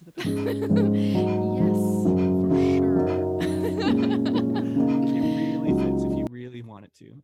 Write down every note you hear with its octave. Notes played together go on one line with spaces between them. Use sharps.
G#2 G#3 C#4
G#2 G#3 C#4
G#2 F#3 D#4
G#2 F#3 D#4
F#2 C#3 F#3
F#2 C#3 F#3
F#2 F#3 D#4
F#2 F#3 D#4
A#2 G#3 C#4
A#2 G#3 C#4
C#3 A#3 D#4
C#3 A#3 D#4
C#2 C#3 F#3 D#4
F#3 D#4